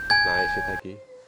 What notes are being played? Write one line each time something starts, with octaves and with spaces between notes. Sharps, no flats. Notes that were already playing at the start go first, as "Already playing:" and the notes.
Already playing: G6
G#5 G#6
G#5